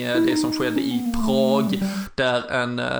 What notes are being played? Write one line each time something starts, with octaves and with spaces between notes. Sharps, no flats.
E4
D#4
C#4
B3
A#3
A3
G3
G3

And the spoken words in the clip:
eh, det som skedde i Prag. Där en